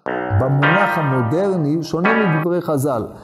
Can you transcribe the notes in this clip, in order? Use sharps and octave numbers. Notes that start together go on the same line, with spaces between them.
B1
D#3 F3 G3 D#4
B2 G3 C#4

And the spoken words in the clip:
במונח המודרני הוא שונה מדברי חז"ל.